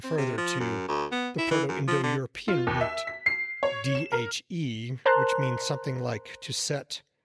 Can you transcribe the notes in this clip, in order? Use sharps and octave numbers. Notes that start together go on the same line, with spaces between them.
C4
C3
F3
F#2
D2
B3
E4
E3
F#2
F3
D3
F4
D#2
E5
B6
C7
C#5
E7
A#4
A#4 C5 A5 A#5 C6 F#6